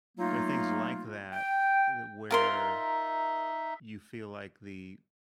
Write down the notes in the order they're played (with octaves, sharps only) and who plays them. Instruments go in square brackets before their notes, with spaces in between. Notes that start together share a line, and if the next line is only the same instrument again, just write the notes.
[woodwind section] F#3 A3 A#3 D#4 F4
G5
[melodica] D#4 E5 [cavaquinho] F4 A#4 C6